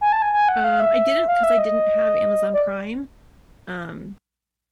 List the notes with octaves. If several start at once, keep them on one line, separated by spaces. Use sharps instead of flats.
G#5
A5
G#5
G#5
F#5
F5
E5
F5
E5
D#5
D5